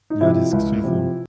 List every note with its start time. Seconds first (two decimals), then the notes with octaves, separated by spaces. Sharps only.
0.10 D#4
0.21 C3 F3 E4
0.52 C#2
0.84 C3 F3